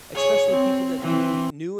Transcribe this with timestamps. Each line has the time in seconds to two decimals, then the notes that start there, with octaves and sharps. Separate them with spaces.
0.15 G#4 C#5
0.50 C4
1.00 E3 C4